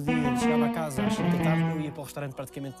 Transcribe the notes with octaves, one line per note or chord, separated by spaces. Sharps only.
B3
B3
A#3
G#3
A3
E3
F3
E3